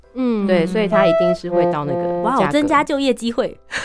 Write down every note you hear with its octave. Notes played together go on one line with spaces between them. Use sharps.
E5
F3
F3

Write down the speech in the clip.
嗯，对，所以他一定是会到那个哇，我增加就业机会，